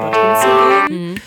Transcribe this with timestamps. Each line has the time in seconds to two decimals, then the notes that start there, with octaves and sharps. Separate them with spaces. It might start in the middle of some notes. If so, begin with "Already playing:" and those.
Already playing: A2
0.13 A3 A4
0.41 C4 G4
0.71 G3